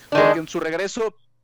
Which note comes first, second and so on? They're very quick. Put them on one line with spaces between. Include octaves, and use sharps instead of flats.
D4 D#3 G#3